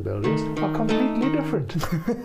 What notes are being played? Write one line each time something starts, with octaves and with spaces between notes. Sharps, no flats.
D#3 A3
D#3
A3 D#4 A4
D#3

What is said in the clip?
buildings are completely different.